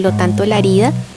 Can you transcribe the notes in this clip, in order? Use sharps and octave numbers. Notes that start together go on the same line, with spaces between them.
G#2
B1